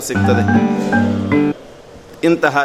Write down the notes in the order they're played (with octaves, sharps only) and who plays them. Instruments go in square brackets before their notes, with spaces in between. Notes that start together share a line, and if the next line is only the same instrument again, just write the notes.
[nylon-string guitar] G2 [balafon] G#3
[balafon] A3
G#3
A#3
[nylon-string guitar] D3 G3 [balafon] A3
[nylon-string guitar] G2 [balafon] A#3
[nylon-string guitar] D3 G3 [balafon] D4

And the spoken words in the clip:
ಸಿಗ್ತದೆ. ಇಂತಹ